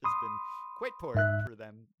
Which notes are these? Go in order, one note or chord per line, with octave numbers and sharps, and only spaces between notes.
B5 C6 D#6
G#2 E5 F#6